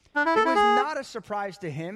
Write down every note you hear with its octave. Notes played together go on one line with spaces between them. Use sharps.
D4
E4
A4
E4
G#4